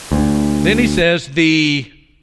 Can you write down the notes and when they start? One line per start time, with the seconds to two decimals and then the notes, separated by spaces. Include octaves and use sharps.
0.12 D2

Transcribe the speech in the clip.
Then he says, The